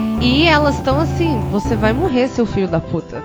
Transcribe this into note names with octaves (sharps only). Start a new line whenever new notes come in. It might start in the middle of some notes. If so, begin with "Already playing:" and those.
Already playing: A3
D#2 C#3
E2 C#3
C#2 B2 C#4
B3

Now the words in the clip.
E elas estão assim, você vai morrer, seu filho da puta.